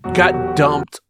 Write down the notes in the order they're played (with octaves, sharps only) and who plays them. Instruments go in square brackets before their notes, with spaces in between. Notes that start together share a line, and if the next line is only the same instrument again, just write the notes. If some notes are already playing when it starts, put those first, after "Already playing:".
[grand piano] E1 E2 B2 F#3 F#4
G4
F#4
F#4
F4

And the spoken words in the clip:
got dumped.